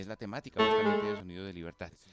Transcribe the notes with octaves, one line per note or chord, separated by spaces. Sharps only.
A3
G#3